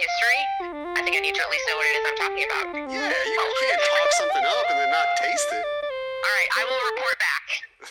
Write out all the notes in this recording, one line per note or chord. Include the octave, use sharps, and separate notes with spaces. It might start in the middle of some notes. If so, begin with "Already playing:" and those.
F5
G5
F4
D4
F4
G4
F5
D5
C5
A4
A4
G4
A4
G4
F4
D4
C4
D4
C5
A4
C5
F5
D5
D5
F5
D5
G5
F5
D5
F5
D5
F5
D5
D5
C5
C5
C5
A4
C5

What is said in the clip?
history. I think I need to at least know what it is I'm talking about. Yeah, you oh. can't talk something up and then not taste it. All right, I will report back.